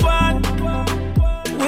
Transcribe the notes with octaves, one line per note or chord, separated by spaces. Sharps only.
F2 G3 C4 D4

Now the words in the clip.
go on We